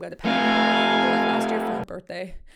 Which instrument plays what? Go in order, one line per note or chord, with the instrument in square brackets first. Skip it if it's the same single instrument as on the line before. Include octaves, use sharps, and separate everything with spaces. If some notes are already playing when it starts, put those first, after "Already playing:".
[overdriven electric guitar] C3 A3 [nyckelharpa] F5 G#5